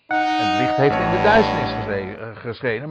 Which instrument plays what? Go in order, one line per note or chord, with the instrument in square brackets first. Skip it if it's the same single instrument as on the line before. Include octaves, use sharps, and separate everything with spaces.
[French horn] D#4 [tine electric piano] F#5
[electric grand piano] A1 C#5 [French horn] G2